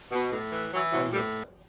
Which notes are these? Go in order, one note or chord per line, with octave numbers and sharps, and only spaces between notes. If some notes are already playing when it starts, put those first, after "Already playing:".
B2
A2
E3
E3 F#3
A2 F#3
A2 G3